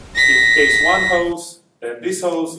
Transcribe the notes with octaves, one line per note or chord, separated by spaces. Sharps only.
A#6 B6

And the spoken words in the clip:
If case 1 holds, then this holds.